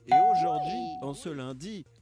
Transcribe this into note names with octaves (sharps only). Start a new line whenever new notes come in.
F#5